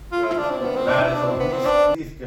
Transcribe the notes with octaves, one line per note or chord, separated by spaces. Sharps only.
F4
E4
D4
C4
B3
C4
D4
E4
D4
C4
B3
C4
D4